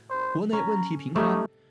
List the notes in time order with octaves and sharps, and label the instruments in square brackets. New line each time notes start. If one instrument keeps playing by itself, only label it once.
[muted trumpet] C5
[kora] C#4 [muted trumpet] A#5
[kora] G3 A3 C#4 [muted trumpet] D#4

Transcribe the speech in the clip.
国内问题频发。